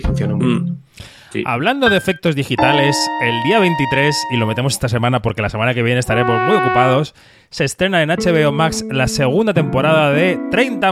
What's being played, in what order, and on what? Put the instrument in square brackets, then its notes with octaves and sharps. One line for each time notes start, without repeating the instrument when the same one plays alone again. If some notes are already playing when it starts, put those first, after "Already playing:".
[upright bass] C#3 F3
[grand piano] G6
[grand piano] D#4 C#5 F5 [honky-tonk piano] A5 [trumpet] A#5
[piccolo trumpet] F#4
[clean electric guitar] A3
C#3 E3 F#3 A3 F4
B3 C#4 E4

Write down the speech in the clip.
funciona muy bien. Sí. Hablando de efectos digitales, el día 23, y lo metemos esta semana porque la semana que viene estaremos muy ocupados, se estrena en HBO Max la segunda temporada de 30